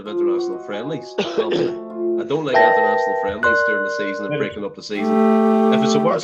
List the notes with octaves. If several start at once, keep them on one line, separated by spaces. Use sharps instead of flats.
F3
F5
F#4
D#5
G#5
G5
F3
A3
F4
A#4 B4 E5 G5 A5 A#6
A#4 D5 C6 F#6
A3 G4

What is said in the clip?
of international friendlies. I don't like yeah. international friendlies during the season and breaking up the season. If it's a World